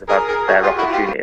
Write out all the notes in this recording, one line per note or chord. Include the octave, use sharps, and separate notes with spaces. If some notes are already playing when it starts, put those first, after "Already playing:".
G#4 A#4
G#4 A#4
F#4 G#4
F4 G4
E4 F#4
F4 G4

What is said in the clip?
have had their opportunity